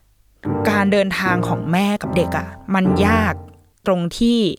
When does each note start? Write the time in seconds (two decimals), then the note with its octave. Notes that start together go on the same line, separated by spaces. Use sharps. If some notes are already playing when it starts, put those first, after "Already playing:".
0.45 G2 D3 G3 A#3
1.25 A#1 A#2 F3 A#3 D4
2.05 F2 C3 G3
2.85 F1 F2 D3 A#3 G4